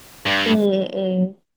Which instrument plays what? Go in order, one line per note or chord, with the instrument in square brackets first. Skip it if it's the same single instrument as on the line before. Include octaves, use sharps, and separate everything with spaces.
[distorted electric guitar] G2